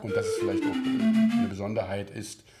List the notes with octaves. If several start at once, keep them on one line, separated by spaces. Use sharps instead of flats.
A#4
A4
F4
E4
D4
C4
C4
A3
A3
A#3